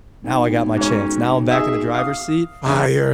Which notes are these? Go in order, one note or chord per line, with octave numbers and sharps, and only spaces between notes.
B1
G#2 C#4
G#4 D#5 E5
F5 D#6
E2 G2